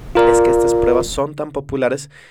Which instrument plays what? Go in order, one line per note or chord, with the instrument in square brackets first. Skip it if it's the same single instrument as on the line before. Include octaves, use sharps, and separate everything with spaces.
[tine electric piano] F4 A#4 D5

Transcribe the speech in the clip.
es que estas pruebas son tan populares